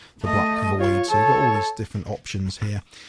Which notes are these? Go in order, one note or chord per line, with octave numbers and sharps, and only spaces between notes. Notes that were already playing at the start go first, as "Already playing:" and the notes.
A3 D#5
F4 C#5
A4 C#5